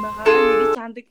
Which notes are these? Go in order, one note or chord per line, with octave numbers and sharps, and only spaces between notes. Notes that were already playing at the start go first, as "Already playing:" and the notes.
Already playing: C5
D4 F4 G#4 A4